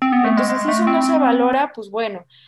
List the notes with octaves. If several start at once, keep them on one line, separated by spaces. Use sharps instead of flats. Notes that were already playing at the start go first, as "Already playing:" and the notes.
C4
B3
A3
G#3
G#3
A3
C4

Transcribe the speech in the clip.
Entonces, si eso no se valora, pues bueno.